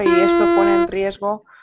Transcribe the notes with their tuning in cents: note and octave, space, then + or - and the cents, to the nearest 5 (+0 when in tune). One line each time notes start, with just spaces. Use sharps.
F4 -35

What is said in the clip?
y esto pone en riesgo